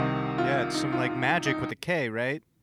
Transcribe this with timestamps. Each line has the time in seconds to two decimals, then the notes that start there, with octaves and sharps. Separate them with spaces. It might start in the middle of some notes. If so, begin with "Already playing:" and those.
Already playing: C2 C3 D#3 D#5
0.38 F4
0.75 D#4
0.92 F4
1.45 D#4